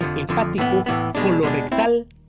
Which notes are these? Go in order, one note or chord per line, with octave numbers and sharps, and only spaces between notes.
F2 D3 F3
F2 D3 F3
A2 E3 B3
A2 E3 B3
B2 G#3 D4
B2 G#3 D4
C4 E4